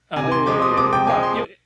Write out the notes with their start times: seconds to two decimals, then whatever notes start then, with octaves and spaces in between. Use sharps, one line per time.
0.16 C3 G#5
0.32 C6
0.46 F3 G#3 D6
0.62 D#6
0.77 C3 D6
0.93 G5
1.07 F3 G#3 G#5
1.23 C6